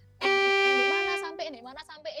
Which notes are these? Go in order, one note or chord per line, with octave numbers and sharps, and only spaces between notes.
G4